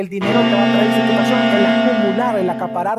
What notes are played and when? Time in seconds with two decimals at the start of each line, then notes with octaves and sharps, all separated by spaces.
0.20 C3 A3 A#3